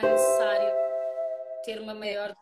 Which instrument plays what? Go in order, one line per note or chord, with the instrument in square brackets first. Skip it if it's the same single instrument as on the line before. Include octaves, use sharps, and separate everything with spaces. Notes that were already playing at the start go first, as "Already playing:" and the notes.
[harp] G4 C5 [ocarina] E5